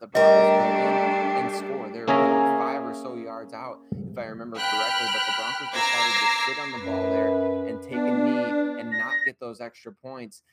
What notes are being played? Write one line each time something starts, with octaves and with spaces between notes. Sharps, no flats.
G3 A3 D4 G4 A#4 D#5
A#3 C#4 G#4 E5 A#5
G5 B5 F6 F#6
A#5 D6 E6 G#6 A#6 C7
F#2 B4
B3 D4
A#6